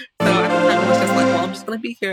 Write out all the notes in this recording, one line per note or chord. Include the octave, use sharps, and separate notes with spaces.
A2 F3 D4 A4 D5
C5 F5
A2 G3 C4